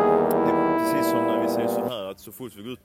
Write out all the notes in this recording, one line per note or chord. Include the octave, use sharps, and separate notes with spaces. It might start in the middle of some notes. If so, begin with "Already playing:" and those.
Already playing: E2 D#3 G3 A#3 G#4
E4
A#2 G3 B3